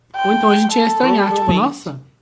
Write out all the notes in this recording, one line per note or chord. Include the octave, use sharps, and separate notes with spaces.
G5
A4
A4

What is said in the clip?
ou então a gente ia estranhar, tipo, nossa,